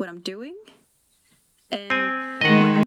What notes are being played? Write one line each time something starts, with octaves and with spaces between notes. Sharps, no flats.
C4 G#5
D#3 G#3 D#5 F#5